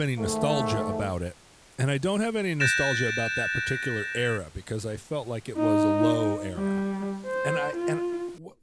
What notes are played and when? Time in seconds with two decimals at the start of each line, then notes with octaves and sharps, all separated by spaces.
0.19 G#2 D#3 A3
2.60 F#6 G6 A6 A#6 D7 E7
5.57 D#4
6.57 G3
7.26 C5
7.76 F4